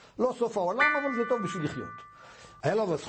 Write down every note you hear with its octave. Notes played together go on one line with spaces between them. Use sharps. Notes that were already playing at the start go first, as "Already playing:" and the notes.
D6 F#6 A6 B6 C7 D7